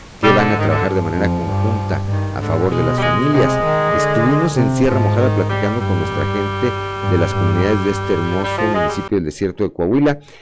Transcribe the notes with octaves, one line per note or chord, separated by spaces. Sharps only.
B2 G3
D3
G#2 D#3
D3
G2 F3
F2
G2
G2 D#3
G#2 D3
B2 G#3
G3
G#3
C3 G#3
D#3
D3
C3
G#2 F3
D#3
G3
G2 G3
G2
G2
G2
G2
F3
G3
F3
G#3
G3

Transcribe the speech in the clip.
que van a trabajar de manera conjunta a favor de las familias. Estuvimos en Sierra Mojada platicando con nuestra gente de las comunidades de este hermoso municipio del desierto de Coahuila